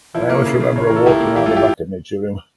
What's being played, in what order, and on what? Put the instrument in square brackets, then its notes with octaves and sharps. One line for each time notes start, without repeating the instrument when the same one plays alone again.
[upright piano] F3 [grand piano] E4
[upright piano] A#3
C#3
C#3
[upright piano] C#3 [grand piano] C#5
[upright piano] E3 [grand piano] A#4
[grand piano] A4
[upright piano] C#2 [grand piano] E4 G4
[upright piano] A#3
[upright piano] E3 [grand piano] E4 G4
[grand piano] F4 A4
[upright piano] A3
[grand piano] E4 G4